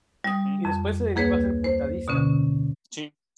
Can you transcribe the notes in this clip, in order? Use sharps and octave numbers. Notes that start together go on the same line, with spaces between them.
G3 D#6
F2
D2 A#3 G#4 B4 C#5
C5
B2 D3 C#4